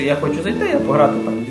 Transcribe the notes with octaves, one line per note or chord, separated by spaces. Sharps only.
G2
E2
A2